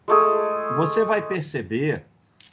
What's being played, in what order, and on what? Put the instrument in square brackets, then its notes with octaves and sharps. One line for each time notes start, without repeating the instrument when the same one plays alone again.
[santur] G#3 A3 G#4